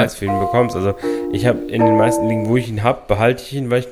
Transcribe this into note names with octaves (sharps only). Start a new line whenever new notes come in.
F4 A#4 F5 C6
D4 F4 A#4
E4 A#4 D5 A5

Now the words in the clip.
Preis für ihn bekommst. Also ich habe in den meisten Ligen, wo ich ihn habe, behalte ich ihn, weil ich